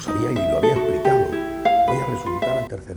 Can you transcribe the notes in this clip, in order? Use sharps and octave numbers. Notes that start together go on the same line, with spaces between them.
D#4
E5
A4
F#4
G4
E4
F5
B4
F4
E5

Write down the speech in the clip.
sabía y lo había explicado. Voy a resucitar al tercer